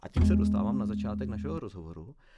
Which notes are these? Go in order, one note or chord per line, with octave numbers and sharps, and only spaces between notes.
E2 G#3